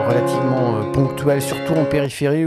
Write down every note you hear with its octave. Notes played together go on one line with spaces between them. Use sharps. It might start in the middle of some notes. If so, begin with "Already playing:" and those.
Already playing: C#3 G#3 F#5
F3
G#3
F3
F3
G#3
C#3
E5
C#3 F5
G#3